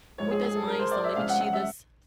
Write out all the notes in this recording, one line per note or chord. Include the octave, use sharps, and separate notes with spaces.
G#2 F3 G#3 C#5
G#4
G#4
A4
A#4
C5
D5
E5
C3 F3 G#3 C#4 F5
F#5
F#5
E5